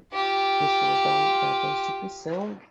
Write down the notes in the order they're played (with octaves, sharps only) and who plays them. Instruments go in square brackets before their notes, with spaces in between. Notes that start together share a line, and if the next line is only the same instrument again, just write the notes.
[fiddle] F4 G4